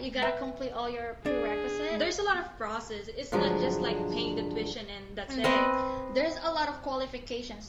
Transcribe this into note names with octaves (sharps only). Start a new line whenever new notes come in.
B4 E5 A#5
D4 G#4
G2 D3 F3 F#3 G#3 D4
C4 B4 D#5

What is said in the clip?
Yeah. You gotta complete all your prerequisites. There's a lot of process. It's not just like paying the tuition and that's Mhm. it. There's a lot of qualifications.